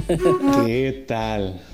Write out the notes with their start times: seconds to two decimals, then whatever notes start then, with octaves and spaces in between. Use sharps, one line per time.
0.20 F#4
0.41 C#4